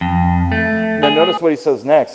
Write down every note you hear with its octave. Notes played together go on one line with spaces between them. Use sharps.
F2
A3
G#4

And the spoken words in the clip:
And then notice what he says next.